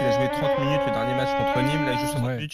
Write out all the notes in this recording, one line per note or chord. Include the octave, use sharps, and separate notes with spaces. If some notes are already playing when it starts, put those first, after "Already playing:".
Already playing: C#4
D4
C#4
C4
C#4
D4
D4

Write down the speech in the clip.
Il a joué 30 minutes le dernier match contre Nîmes. Là, il joue 60 minutes.